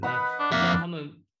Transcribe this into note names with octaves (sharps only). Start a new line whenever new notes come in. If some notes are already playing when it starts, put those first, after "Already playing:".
B4 D#5 F#5 B5
D4
F2 A#3 D4 E5